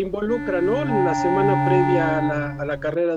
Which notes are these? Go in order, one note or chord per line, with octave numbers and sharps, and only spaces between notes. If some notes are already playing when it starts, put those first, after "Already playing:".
C#3 D4
G5 A#5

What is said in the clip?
involucran, ¿no? La semana previa a la, a la, carrera